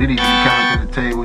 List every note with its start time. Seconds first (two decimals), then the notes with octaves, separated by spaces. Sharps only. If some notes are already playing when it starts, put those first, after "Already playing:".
0.18 B3 A4 G5 C#6 A6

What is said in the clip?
He need to be coming to the table.